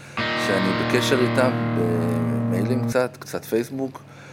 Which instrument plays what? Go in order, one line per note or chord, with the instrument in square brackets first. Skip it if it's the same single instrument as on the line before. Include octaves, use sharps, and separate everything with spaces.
[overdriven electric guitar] A#2 D#4